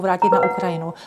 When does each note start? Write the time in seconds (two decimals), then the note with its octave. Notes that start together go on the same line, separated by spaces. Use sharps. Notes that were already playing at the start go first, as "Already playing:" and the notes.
0.22 A#5
0.32 B4
0.43 F#5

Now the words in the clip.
vrátit na Ukrajinu